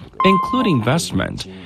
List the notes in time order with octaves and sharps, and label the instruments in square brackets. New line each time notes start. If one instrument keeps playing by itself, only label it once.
[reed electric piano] C6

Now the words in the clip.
including investment,